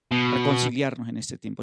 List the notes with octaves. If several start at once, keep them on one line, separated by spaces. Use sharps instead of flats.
B2